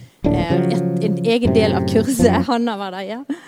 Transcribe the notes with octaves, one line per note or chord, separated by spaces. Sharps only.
D1 A#1 A2 D4
C#3 F3 F#3
F#2 A2 C3
F#2 F3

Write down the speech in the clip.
eh, et, en egen del av kurset. Hanna var der, ja.